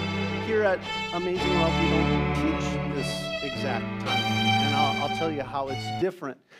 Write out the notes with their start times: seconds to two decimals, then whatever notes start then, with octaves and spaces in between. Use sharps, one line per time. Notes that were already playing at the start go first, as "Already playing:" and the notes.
Already playing: G2 E3 G3 A4
0.83 A4
1.37 D2 D3 F#3 A4
2.44 C#5
2.98 E5
3.53 A2 G3
4.07 G5
5.68 A2 F#5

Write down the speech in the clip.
here at Amazing Love, we don't teach this exact timeline. And I'll, I'll tell you how it's different.